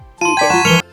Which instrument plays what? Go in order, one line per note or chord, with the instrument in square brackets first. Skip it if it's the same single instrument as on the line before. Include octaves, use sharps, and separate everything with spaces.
[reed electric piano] F4 [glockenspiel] A5 C6 [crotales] D#7
[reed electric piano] D5 G5 [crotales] G#6 B6
[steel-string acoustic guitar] F4 A#5 [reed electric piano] F#5 [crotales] C#6 E7
[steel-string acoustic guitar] E3 G#3 [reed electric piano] A#4 [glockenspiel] F6 C#7 [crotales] F7 G7